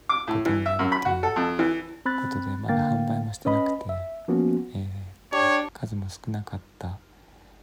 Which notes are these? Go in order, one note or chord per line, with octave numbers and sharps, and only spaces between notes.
D6
A2
E3
E5
F#2
B5
F#4
A4
F2
E3
C4 B5 F#6 A6
D3 A#3 F5 G5 A6
C#4 B4 D#5 B5
E5
F3 A#3 B3 C#4 F#4
D4 G4 C#5